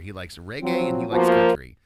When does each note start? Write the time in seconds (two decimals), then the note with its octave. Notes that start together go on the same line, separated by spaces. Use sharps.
0.61 F3 F#3 C4
1.12 F3 A#3 B3 F#4